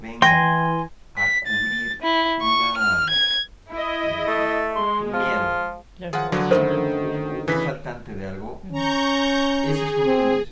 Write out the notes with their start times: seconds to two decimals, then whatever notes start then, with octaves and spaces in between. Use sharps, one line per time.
0.22 E3 G5 G#5 C6 A#6
1.18 B6
1.47 A6
2.03 E4
2.42 C#6
2.77 F6
3.10 G#6
3.71 E4 D#5
4.27 A3 A4
4.76 G#3 C6
5.14 F3 F4
6.13 F3 F#3 F4 G#4 F#5
6.32 D3 F#3 B3 C#5 G#5
6.51 F#2 D3 D#3 A3 A#4 C5
7.48 C#3 E3 D#4 B4 B6
8.72 C#4 A#5 C#6 G6
9.66 G#4
10.06 C4